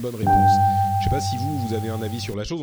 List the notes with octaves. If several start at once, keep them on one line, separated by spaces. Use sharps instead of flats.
G2 G5